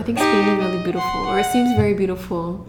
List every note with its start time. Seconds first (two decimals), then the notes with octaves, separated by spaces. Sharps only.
0.16 D#4 G4
0.59 D#5
0.93 F#5 C6
1.24 F#5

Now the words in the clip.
I think Spain is really beautiful, or it seems very beautiful.